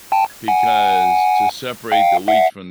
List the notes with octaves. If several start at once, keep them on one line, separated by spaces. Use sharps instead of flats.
G5 A5
F#5 G#5
F5 G5
E5 F#5